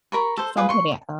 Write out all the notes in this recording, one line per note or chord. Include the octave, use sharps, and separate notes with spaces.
A#4 B5 C#6
A4 C5
F4 G#4 B4
C6 C#6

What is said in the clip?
សម្ភារៈ